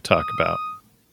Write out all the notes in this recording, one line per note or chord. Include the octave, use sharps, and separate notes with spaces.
D#6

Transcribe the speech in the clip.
talk about.